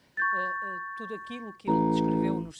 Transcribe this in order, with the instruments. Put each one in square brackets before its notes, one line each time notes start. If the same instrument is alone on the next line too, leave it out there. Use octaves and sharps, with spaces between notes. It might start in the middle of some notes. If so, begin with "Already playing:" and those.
[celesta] C#6 G6 A6
[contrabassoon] A1 [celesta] A#5